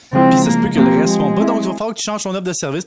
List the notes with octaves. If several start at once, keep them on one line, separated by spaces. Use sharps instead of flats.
C#3 F3 G#3 C4 E4
A#3
F3 A#3 C4 G4
G#3
C4 E4 G#4 E5